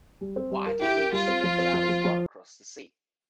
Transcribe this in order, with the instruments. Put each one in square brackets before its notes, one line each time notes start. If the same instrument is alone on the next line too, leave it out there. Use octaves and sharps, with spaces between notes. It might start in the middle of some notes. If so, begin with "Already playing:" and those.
[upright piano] G3
C4
G3
A#4
[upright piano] E4 [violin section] G4
[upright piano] A#4
[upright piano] G3 [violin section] F4
[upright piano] C4
F3
C4
F3
F3
F3